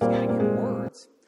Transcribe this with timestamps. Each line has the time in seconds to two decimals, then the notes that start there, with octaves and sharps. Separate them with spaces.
0.01 A#2 G3 A#3 C4
0.29 A#3
0.40 G#3